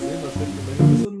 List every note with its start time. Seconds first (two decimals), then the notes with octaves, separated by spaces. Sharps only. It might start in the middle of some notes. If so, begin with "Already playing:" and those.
Already playing: C#4 F4
0.35 G2
0.79 D3 F3 A#3